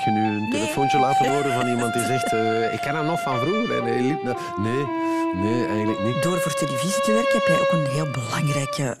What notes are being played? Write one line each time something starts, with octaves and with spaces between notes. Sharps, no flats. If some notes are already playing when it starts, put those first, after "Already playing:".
Already playing: G5
A5
G5
F5
F5
F5
D5
G4
F4
E4
E4
C#5
C#5
D5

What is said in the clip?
je nu een telefoontje laten horen van iemand die zegt... eh, ik ken hem nog van vroeger. En hij liep. Nee, nee, eigenlijk niet. Door voor televisie te werken heb jij ook een heel belangrijke